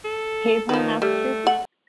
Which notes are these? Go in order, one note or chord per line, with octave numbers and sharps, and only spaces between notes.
A4
D#3 F3 B4
G3 A3
F#5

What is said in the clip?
Haverhill, Massachusetts.